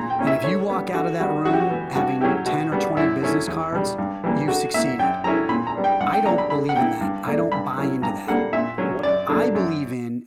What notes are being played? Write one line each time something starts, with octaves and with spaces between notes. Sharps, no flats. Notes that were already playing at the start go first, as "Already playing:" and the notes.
Already playing: A#2 A#5
G5
A#3 C#4 E4
E5
D3 C#5
G3 B3
D3 F#4
G3 B3 F#4
F#2 F#4
G4
F#4
E3 B3
G2 F#4
F#3 C#4 E4 G4
B2 F#4
G3 B3 D4
F#2 E4
D3 F#3 C#4 E4
E2
B2 G3
G2
E3 G3 A#3
D3 F#4
A#3 E4 E5
F#2 G5
D3 F#3 C#4 E4 A#5
A#2 B5
A#5
G3 B3 D4
G5
G2 F#5
G5
F#3 A#3 D4 A#5
B5
D3 B5
F#5
A#3 E4 G5
G2
D3 A#3 D4
G2 B5
F#3 C#4 E4
G2 A#5
D3 G3 A#3 F#5
A#2 E5
F#3 C#4
F#2 D5
D3 F#3 A#3 D4
F#2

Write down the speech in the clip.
And if you walk out of that room having 10 or 20 business cards, you've succeeded. I don't believe in that. I don't buy into that. What I believe in